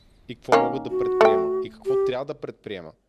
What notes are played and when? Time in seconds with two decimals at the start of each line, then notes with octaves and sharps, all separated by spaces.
0.52 D#3 A#3 C#4
0.90 F#4
1.21 A3 G5
1.86 G4